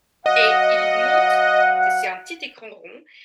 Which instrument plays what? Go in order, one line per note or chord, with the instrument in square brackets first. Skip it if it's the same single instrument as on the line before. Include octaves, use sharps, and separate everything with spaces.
[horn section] F#3 F5 F#5 [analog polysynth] D#5